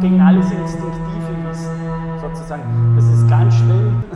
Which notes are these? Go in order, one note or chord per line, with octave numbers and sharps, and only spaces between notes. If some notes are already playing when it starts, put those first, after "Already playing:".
Already playing: F#3
E3
E3
A#2